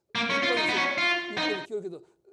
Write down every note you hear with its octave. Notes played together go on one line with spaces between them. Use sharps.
A#3
C#4
F4
D#4
B3
C#4
F4
D#4